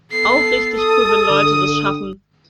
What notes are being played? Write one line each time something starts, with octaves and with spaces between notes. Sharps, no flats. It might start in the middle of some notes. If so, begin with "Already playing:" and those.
B3 A4 C7
D#6
D3